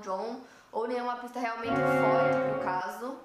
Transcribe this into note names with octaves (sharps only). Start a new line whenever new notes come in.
D3 A#3 C4 C#4 F#4 F5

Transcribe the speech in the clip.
John ou nenhuma pista realmente forte pro caso.